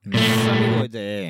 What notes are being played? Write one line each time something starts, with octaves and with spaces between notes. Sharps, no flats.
A#2 A3